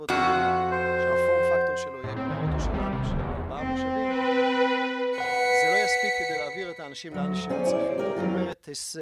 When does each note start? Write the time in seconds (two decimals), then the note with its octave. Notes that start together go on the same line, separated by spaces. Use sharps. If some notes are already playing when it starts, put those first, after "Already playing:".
0.09 F2 F#4
0.71 C5
2.04 A2
2.16 C4
2.30 D#3
2.47 D2
2.59 G#1
2.74 G3
2.93 C3
3.06 D1
3.18 E2
3.58 C4
4.02 B4
5.18 B4 F#5 B6 C#7
7.11 D2 F#3
7.49 C#4 C5 D5 F5 G#5
7.66 E4 C#5 D5
7.98 G4 A#4 D5
8.16 F2 E3 F#3 F4